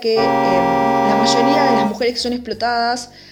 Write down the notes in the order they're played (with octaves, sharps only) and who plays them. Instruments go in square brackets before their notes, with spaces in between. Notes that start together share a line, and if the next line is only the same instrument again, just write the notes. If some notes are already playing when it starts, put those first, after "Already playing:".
[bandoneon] C#3 A#3 G4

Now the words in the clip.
que em, la mayoría de las mujeres que son explotadas